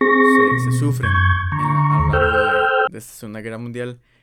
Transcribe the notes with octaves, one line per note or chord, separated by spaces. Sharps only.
C4 G#4 C#6 A#6
B2
F#2 C#6 G6 G#6
D3 A#5 C#6
D#2
A4 C5 G5 E6 F6 G6